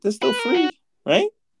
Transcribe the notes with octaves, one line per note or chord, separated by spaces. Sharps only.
B4
A#4
F#4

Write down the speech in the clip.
They're still free, right?